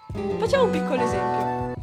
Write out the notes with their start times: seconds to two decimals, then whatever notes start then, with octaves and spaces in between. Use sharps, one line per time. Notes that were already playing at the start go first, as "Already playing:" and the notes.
0.15 G#3 D4 G4
0.30 F3 D4
0.54 F#3 B3 B4
0.97 E2 B2 A3 B3 D4 F#4
1.47 A5